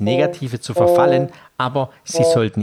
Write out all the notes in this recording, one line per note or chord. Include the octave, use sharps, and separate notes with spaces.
F3
F3
E3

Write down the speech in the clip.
Negative zu verfallen, aber Sie sollten